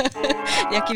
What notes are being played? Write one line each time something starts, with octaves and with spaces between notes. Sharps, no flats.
D3 G#3
C#4 C5
E3 F#3 B4
E4 G4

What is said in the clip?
De er ikke